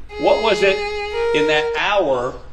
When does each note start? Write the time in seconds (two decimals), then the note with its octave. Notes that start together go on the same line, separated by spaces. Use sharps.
0.14 G#4
1.13 A#4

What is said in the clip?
What was it in that hour